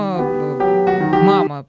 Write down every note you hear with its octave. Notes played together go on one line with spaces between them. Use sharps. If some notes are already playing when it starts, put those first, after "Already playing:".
Already playing: D#3
F#4
B3 G4
F#3 G4
F#4
D#3
G4